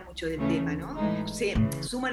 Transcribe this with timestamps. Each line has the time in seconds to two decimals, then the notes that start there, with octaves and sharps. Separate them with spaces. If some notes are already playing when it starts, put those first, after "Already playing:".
0.36 C#3 E3 A3 C#4
0.95 A2 E3 G#3 D#4
1.55 A2 C#3 E3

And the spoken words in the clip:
mucho del tema, ¿no? Se suman